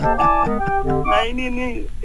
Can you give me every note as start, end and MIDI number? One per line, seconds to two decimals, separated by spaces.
0.03 0.13 58
0.03 0.13 67
0.03 0.13 69
0.03 0.13 72
0.03 0.13 75
0.03 0.13 81
0.18 0.46 64
0.18 0.46 74
0.18 0.46 80
0.18 0.46 81
0.18 0.46 86
0.46 0.58 56
0.46 0.58 59
0.46 0.58 70
0.60 0.79 67
0.60 0.79 79
0.83 1.00 41
0.83 1.00 50
0.83 1.00 67
1.05 1.21 75
1.05 1.21 78
1.05 1.21 85
1.05 1.21 86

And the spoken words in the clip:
nah ini nih